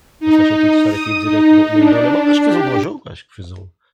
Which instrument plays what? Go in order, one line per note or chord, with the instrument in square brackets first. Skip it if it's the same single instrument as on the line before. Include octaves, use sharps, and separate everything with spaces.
[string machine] D#4
D#6
D#4
D4
G4